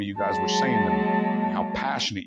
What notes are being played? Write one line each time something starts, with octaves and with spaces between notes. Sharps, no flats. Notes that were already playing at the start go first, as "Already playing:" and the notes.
F#3 G#3 A#3 A5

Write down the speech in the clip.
of you guys were saying to me and how passionate